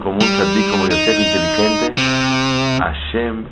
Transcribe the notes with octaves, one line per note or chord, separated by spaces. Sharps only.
G3
D#4
C3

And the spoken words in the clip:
como un tzaddik como Yosef inteligente, Hashem